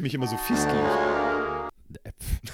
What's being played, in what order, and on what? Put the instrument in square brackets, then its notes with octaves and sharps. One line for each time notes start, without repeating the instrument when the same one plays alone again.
[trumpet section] D#4 F#4 A5
[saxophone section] D2
[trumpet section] G#3 F4 C#5
A#3 G#4 A#4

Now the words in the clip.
mich immer so fistelig an.